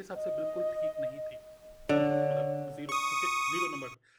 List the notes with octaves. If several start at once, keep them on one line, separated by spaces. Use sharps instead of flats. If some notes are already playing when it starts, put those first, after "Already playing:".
D#5
D3 C#5
C#6 D#6